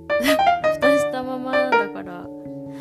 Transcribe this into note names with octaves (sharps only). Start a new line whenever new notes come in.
D5
D#5
G5
F5
D#5
D5
D5
A#4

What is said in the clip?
蓋したままだから。